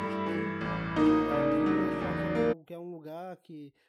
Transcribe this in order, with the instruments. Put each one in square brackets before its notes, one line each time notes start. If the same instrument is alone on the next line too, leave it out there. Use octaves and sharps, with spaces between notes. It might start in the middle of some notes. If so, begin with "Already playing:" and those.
Already playing: [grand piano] G2 A3 [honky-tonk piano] E4
[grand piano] E3
A1
[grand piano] A#3 [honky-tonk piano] D#4
[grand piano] C#3 [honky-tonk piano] D4
[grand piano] F#3
E2
A#3